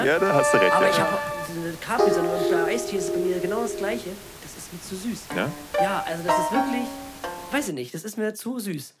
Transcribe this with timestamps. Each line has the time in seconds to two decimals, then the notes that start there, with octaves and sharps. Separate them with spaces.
0.18 D5 A5
1.98 F4 G4 G#4 D#5
5.30 D3
5.74 D5 G5
6.28 D#4 E5 A#5 C6
6.54 C#4 G5
7.24 F3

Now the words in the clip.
ne? ja, da hast du recht. Aber ja. ich habe eine Capri-Sonne und bei Eistee ist es bei mir genau das Gleiche. Das ist mir zu süß. Ja? Ja, also das ist wirklich, weiß ich nicht, das ist mir zu süß.